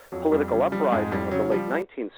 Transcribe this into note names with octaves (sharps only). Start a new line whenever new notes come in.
F2 F#3
F2 G3
C#3 G3
F3 G3
F2 G#2 G#3
F2 G3
C#3 F#3
F3 G3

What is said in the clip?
political uprising of the late 19th